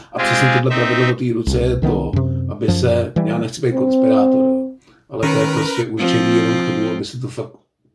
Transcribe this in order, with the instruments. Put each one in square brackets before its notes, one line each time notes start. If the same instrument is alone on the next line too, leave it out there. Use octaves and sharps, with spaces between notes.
[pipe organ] G#3 C4 F4 G4 G#4
C4 D#4 E5
[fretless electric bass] C2
C2 D#3 E3 B3
F#2 C3
F#2 F3
E3 G3
[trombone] C4
[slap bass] D#3 [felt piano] C#4 [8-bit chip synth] A#4 B4
[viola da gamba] F3 C4 F4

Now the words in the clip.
A přesně tohle pravidlo o té ruce je to, aby se, já nechci být konspirátor, jo, ale to je prostě určený jenom k tomu, aby se to fakt